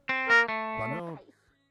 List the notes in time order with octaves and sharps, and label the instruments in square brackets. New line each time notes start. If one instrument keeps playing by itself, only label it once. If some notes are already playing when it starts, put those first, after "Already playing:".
[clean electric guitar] C4
[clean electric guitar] A#3 [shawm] A#4
[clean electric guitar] A3